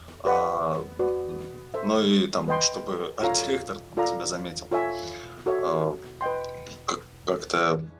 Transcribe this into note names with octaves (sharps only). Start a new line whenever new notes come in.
G4 B4 D5 F#5
F#4 B4 D5
A4 C5 E5
B4 D#5 G5 C6
F4 A4 C#5 F5 A#5
F4 A4 D5 F5 A#5
F4 A4 C#5 E5 G#5
F#4 A4 C#5 E5
B4 D#5 G5 C6